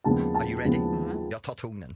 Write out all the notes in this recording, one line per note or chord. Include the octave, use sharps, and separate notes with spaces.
D#2 C#3 F3 G#3 B3 A5
A5
D#2 C#3 F3 G#3 B3